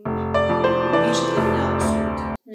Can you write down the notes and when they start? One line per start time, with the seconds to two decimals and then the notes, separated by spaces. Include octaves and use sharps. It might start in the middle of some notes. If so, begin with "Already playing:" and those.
0.05 F1
0.34 D5
0.49 F2
0.64 C5
0.93 E3 D5
1.37 F1
1.81 D2